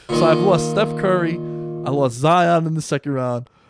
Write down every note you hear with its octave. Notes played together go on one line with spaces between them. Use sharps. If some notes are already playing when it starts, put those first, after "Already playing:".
A#2 D#3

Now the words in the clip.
So I've lost Steph Curry. I lost Zion in the second round.